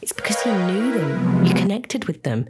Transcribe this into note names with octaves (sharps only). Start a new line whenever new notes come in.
A#4 B4 C#5 D#5 F5 G5
E4 A#4 B4
C3 F3 F#3 G#3 B3